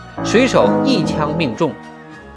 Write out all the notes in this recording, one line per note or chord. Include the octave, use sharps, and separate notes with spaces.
A1
G#2 D#3 G#3 B3
E1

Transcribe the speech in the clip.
水手一枪命中。